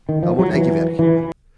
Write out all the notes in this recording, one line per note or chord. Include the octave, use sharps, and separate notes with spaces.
D#3
F3
F#3
E3
E3